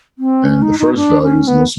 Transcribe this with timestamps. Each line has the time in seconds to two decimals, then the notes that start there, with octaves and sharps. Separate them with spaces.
0.19 C4
0.44 C#4
0.62 D#4
0.79 D#4
0.96 D4
1.23 C#4
1.47 B3